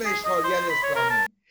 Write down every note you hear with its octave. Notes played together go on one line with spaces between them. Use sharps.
G#4
D#5
C5
B5
C#5
A#4
A5